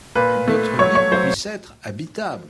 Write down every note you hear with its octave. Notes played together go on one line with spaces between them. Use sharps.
A#2 B4
A3
F#3 C#5
C#5
F#3 C5